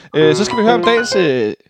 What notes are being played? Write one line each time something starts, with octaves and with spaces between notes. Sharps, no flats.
B2
B5
F3
C6
F#6
C5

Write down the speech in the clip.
Øh, så skal vi høre om dagens øh,